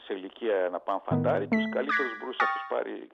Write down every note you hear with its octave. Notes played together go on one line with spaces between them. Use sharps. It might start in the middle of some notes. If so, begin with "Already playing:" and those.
A2 D#3 B3
A3 B6
D6 F#6 G#6 A#6 B6
G5 C#6 D#6 F6 A6 A#6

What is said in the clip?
σε ηλικία να πάνε φαντάρι, τους καλύτερους μπορούσε να τους πάρει